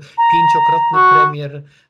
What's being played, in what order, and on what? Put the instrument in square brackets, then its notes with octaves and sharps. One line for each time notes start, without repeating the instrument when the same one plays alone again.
[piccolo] A#5
[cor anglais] F#4